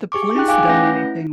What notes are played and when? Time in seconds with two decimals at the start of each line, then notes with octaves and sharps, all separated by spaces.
0.12 G4 G#4 C#6 D6
0.35 D#4 F4 G#4 G5 F#6
0.48 F5 G5 G#5 D6 F#6
0.68 A3 C#4 B4 F#5 G6 A#6
0.87 E4